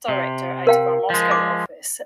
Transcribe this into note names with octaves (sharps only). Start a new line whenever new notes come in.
C3
A#4 F5 G5
F3 G#3
D6